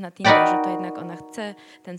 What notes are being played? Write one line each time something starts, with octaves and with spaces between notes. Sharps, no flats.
D#4 F#4 A#4 B4 D5 G5